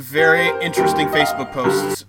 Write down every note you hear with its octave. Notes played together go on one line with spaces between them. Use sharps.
G4
C5
A#4
D#2 D#3 G3 G5
D#5
F5
G2 D3 G3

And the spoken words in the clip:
very interesting Facebook posts.